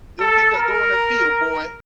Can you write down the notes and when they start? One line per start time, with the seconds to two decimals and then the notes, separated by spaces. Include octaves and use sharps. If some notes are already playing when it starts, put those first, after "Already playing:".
0.20 A4
0.56 A#4